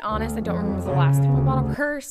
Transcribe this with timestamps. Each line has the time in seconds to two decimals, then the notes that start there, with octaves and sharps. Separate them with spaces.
0.10 D2
0.44 F2
0.86 C#3
1.33 D2